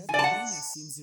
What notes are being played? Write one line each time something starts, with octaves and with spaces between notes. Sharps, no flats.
G#5
D5
A5
F#5